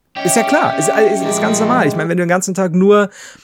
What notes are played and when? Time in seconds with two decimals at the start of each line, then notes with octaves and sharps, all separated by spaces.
0.16 C#4 G4 D#5 E5
1.22 F3 G#3 A#4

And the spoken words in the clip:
ist ja klar, ist, ist, ist ganz normal. Ich meine, wenn du den ganzen Tag nur